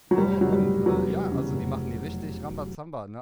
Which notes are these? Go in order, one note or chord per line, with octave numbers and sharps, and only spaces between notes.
F#3
F1 G3
C#3 F#3
G3
F1
E2 F#3
F1
C#3
F1